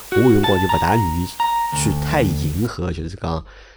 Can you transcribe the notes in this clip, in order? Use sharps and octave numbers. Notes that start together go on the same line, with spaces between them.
F#4
A5
A#5
A#5
D2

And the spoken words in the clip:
我有辰光就勿大愿意去太迎合，就是讲